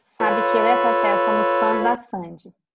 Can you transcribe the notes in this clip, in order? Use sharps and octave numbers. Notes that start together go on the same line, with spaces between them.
F4 A4 B4 C#5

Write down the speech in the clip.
sabe que eu e a Teté somos fãs da Sandy.